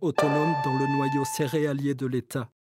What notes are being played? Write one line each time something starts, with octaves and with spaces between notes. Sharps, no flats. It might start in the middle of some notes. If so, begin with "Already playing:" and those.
D5 A5